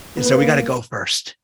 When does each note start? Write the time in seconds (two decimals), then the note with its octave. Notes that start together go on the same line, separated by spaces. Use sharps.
0.17 B3
0.26 B4
0.34 A#3